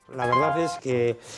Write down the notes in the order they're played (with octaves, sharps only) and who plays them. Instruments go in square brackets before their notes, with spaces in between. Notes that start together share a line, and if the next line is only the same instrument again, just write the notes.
[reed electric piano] G#5
C6
F5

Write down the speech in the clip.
La verdad es que